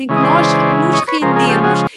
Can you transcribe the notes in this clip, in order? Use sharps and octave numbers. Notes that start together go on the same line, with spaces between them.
C#3 E3 G#3
D#5
C5 D5
C#5 D#5
B4 C#5
C#3 F3 G#3 A#4 C5
G#4 A#4
G4 A4
F#4 G#4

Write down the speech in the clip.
em que nós nos rendemos